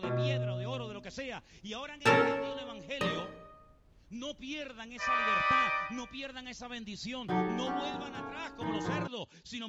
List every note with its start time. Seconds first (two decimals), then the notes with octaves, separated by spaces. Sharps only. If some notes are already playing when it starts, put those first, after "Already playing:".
0.03 B2
2.05 C#4 A4 A#4 A5
3.01 D#5
5.00 D#4 B4 D5 D#5 G5 D6
7.28 F#3 D#4 G4 A4
7.66 B3 C#4 G4 G#4
7.94 A#3
8.15 A3 C#4
8.61 D#3 E3 D#4
8.84 A2 F3 D#4 G#4